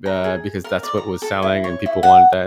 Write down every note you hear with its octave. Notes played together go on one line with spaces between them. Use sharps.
A#5
G#4
A#4
D5
A#5
A4
E4
C#5
E4
F#5